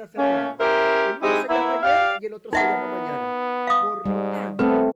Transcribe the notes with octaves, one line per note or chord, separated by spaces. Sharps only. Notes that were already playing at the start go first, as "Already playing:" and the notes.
A3 A#3 C#4
C#4 E4 G4 A#4 C5
G#3 C4 D#4 E4 G4
A#3 B3 E4
G4 D5 F5
B3 D#4 A#4 E5 F#5
F5 D#6
G#2 G3
A3 B3 C4 A4 B4